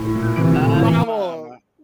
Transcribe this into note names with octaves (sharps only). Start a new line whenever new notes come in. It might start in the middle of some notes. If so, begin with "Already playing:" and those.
Already playing: A2
A#2
C3 E3
A#2
D3
A2
E3